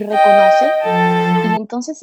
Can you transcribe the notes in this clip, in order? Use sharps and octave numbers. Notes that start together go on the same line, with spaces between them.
D#5 G5
F3 A4 A5